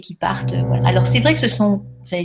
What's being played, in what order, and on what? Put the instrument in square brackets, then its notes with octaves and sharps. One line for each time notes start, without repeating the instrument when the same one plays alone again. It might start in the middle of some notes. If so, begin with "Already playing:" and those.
[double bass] C2 B2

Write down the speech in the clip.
qui partent. voilà. Alors c'est vrai que ce sont, j'allais